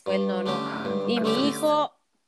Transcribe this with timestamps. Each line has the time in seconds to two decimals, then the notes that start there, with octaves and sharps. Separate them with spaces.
0.06 G2
0.46 D3 A3 C#4 G4
0.85 G2
1.24 D3 A3 C#4 G4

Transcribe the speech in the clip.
fue el nono. y mi hijo